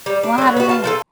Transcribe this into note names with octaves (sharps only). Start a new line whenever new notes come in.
G3
D4
F#3 A3
B3 F#4
F4 A5
F4 F#4 A4